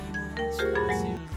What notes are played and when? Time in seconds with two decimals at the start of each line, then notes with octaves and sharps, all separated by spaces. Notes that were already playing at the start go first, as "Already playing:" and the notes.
0.14 G#6
0.37 A#4 G5
0.59 A3 F4 G4 G#4 A#4 C5
0.76 F#2 A#2 G#4 B5 A6
0.89 F#3 G#3 A#3